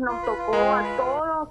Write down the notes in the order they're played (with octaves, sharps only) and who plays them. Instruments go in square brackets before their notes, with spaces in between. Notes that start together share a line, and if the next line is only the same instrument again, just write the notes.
[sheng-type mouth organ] F4
B4
F4
[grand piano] G#3 [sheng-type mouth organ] G#4
[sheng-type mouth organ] F4
B4
F4